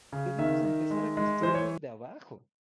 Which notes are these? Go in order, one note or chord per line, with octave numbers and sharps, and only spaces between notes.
C#3
D#3 E5
D#3
G#3
G#3
E3 C5
C#5